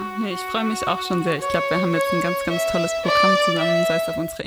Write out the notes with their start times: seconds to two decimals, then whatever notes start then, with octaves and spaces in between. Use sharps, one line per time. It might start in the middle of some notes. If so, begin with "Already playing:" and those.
Already playing: F#4
0.31 F#4
1.40 C#5
1.95 C#5
2.50 E5
3.05 D5
3.59 E5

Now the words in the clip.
nee, ich freue mich auch schon sehr. Ich glaube, wir haben jetzt ein ganz, ganz tolles Programm zusammen, sei es auf unserer